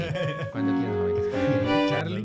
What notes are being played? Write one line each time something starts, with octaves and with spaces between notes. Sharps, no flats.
C#5
F#3 A#3 C#4
G#4
C#4 D4 G4 C5
D4 G4 B4 D5